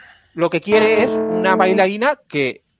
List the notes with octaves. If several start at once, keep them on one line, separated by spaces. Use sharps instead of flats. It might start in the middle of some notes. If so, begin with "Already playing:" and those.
A3 D#4 A4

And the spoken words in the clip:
lo que quiere es una bailarina que,